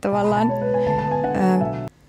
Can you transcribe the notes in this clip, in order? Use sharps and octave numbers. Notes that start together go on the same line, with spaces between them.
B2 A5
B5
B2
A5
G#3 C#5
B4
B3
G#5
D2 A5
A5
B3
G#5
D3 F#5
F#3
B2 E5